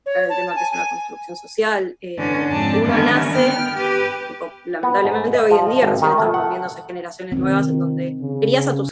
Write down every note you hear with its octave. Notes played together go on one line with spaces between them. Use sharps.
C#5
A5
G#5
G#5
D3 C#4
F2 G#2 C4 D4 A5
D3 D#3 G3 A3 B3 C#4
B3 G5 F6
G4 B4
B3
G#2
D#5
F3
D#5
G#1
D#3
A3
F#5
D#3 C4
C#3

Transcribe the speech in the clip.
el tema que es una construcción social. Eh, uno nace, lamentablemente hoy en día recién están viéndose generaciones nuevas en donde crías a tus